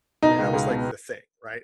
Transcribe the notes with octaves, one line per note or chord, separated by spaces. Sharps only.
B2 D#4
C#2
C#2
B2